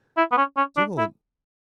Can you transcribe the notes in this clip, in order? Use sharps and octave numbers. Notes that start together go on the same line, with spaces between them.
E4
B3
C#4
C#4
D4
E4